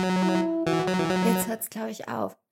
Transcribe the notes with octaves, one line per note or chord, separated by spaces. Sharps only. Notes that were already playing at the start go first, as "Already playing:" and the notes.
Already playing: F#3
E4
E3 F#4
F#3
E3
F#3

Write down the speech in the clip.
Jetzt hört's, glaube ich, auf.